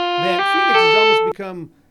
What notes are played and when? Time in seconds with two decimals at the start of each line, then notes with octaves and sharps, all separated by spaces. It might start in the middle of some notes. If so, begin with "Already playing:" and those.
Already playing: F4
0.39 G4
0.74 A4